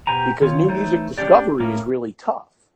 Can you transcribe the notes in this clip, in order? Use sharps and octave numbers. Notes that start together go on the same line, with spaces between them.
B2 G4 C5 G#5 A#5
D#3 C#4 F4 C#5
E3 A3 D#4 C5 C#5
C#4 D4 G4 D5
A2 A#3 C#4